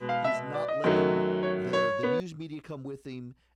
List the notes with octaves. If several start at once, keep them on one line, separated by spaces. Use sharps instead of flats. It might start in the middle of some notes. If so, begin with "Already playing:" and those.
Already playing: B2 G#3 B3
F5
E5
D5
D#5
F#2 D#3 F#3 A3
C#5
C#5
B3